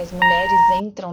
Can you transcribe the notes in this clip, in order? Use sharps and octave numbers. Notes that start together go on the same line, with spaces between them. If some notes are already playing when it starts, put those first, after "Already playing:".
A#5